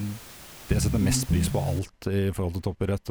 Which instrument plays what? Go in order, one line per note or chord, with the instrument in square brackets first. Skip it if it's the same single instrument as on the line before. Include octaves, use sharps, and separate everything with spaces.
[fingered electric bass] C#2 C3 F3
C3 B3 C4
E2 E3 G3
C#3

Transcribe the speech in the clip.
det setter mest pris på alt i forhold til toppidrett.